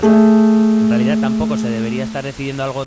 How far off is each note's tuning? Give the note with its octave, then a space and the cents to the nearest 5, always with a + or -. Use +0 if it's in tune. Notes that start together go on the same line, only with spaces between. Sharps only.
A3 +0 G#4 +0